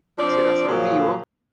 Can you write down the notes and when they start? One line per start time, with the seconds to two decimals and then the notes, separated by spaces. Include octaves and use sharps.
0.19 F3 C4 D4 D5
0.67 A#2 C#3 F3 F#3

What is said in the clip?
ser asertivo